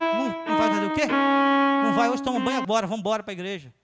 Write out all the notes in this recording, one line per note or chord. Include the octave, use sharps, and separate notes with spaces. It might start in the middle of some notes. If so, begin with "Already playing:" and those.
Already playing: E4
D#4
C#4
C4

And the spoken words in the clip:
Não, não vai fazer o quê? Não vai hoje, toma banho agora, vamos embora para a igreja.